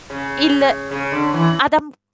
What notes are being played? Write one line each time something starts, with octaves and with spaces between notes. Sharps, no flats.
C#3
C#3
D3
E3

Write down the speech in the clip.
il Adam,